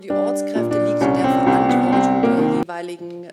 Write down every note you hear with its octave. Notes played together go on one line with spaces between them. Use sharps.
G3 D4
A#2
D4
C2 C#4
C4
C2 C4
B3
G3 C4
A#3
D#3